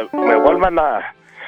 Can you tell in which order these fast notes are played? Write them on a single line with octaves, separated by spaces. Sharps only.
D4 F#4 C#5 F5 A4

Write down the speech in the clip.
me vuelvan a,